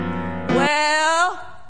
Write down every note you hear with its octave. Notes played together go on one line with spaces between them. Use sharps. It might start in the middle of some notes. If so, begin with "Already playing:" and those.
Already playing: F#2 F3 B3
F3 B3